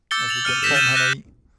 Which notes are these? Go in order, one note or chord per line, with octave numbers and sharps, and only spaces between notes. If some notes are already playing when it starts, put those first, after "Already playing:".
D6 E6 G6 A6 C#7 G7
A6 F7 F#7
F6 C#7 D#7 G7
G6 A#6 B6 E7
F6 G6 A6 D#7 E7
F#6 A#6 D#7